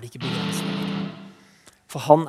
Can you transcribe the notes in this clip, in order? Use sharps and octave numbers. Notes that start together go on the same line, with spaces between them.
E3 G3 C#4 F4 A4